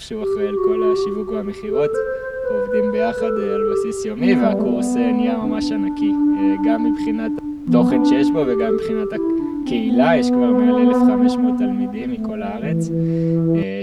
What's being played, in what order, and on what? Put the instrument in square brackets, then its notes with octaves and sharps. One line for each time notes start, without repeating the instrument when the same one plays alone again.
[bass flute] G4
G4
F#4
F#4
G4
A4
C5
C5
B4
B4
B4
A4
G4
A4
G4
B3
G3
A3
B3
D4
B3
D4
G4
A4
G4
E4
D4
C4
C4
B3
A3
A3
E3
E3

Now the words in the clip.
שהוא אחראי על כל השיווק והמכירות. אנחנו עובדים ביחד על בסיס יומי, והקורס נהיה ממש ענקי, גם מבחינת התוכן שיש בו וגם מבחינת הקהילה, יש כבר מעל 1,500 תלמידים מכל הארץ, אה,